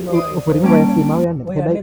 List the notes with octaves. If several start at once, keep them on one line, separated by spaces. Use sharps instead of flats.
C5 D5 D#6
G3 A#3 C#4 A5 D7